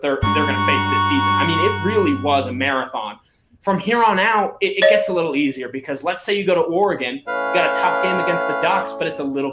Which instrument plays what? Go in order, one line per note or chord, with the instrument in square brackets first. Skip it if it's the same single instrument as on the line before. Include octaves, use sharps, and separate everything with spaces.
[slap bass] G2 G#3 D4 [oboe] F#4 [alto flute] A#5 [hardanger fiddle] C#6
[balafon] C#5 D#5
[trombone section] A2 C#4 [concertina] B4 F5